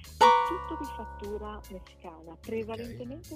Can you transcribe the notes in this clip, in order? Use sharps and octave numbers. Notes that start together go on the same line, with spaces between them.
B4 A#5 C#6 D6